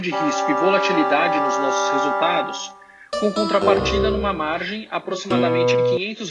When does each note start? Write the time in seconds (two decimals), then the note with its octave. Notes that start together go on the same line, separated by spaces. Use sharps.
0.12 G3 C#4 G4
3.13 D5
3.36 E4
3.62 G2
3.77 C2
5.30 B2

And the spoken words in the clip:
de risco e volatilidade nos nossos resultados, com contrapartida numa margem aproximadamente 500